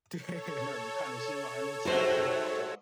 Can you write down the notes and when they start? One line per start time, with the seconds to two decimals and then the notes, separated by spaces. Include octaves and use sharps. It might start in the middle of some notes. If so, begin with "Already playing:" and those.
0.19 A4 C#5
1.85 G#2 C3 F#3 F#4 C5